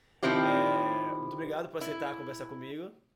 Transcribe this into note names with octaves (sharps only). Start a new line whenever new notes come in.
D#3 F3 C4 E4 G4
E4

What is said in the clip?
É... Muito obrigado por aceitar conversar comigo,